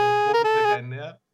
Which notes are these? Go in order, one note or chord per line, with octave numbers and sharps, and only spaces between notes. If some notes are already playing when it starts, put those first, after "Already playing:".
Already playing: G#4
A#4
A4
G#4